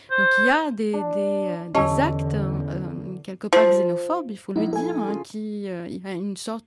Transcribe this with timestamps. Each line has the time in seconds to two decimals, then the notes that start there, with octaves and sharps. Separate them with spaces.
0.11 C5
0.93 D4
1.75 E2 D3 C#4 G4 D#5 A5 E6
3.53 F3
4.56 A#1 D#4 E4
4.73 A4 G#5
5.08 C#3 F4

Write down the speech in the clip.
Donc il y a des, des, des actes quelque part xénophobes, il faut le dire dire, hein, euh, il y a une sorte